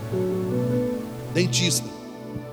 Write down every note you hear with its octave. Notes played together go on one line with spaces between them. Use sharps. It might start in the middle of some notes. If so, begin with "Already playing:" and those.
F#3
F#3
B3
B3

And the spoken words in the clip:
Dentista.